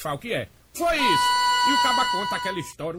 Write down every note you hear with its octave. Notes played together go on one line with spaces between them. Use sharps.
B5 F#6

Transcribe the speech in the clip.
fala, o que é? Foi isso. E o caba conta aquela história